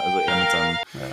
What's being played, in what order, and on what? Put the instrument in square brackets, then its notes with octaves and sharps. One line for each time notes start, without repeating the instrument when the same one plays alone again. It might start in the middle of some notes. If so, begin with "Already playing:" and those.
Already playing: [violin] G5
[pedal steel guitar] A#4 [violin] F5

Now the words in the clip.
Also er mit seinem, ja.